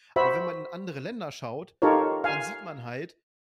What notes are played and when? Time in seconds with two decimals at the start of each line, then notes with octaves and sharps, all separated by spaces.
0.16 F#4 C5 E5 B5
1.82 D#4 F4 G4 A4 A#4 C#5
2.24 F5 G#5